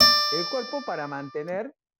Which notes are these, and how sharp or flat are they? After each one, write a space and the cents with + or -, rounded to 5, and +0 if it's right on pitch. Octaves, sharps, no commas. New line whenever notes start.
D5 +15